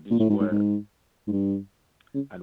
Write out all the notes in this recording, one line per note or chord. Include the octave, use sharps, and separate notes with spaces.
A#2
A2
G#2
G#2
G#2
G#2
G2
C#3